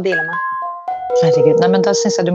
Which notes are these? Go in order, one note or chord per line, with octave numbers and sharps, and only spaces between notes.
G#6
C6
F5
F#5
B4
A#4